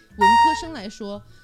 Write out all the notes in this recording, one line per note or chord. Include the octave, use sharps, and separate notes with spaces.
A#5